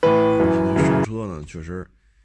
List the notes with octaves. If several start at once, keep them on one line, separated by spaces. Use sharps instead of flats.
A2 E3 B4
F#2 E3
F#2 C#3 E3